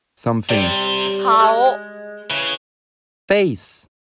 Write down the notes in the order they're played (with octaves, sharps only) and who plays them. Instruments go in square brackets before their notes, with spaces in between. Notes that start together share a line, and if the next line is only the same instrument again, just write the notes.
[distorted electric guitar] C3 [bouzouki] G3
[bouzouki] G#3
[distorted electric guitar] C#3 [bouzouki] E3